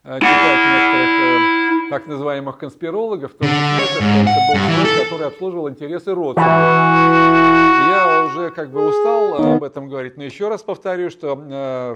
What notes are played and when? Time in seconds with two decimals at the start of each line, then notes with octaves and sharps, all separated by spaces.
0.22 E4 F#5
3.42 D3
3.79 C#5
4.01 G#2
4.27 F#5
4.54 G2
4.68 E3
4.85 A4
6.37 E3 F#4
8.75 G#4
9.39 D#3 B3 D#4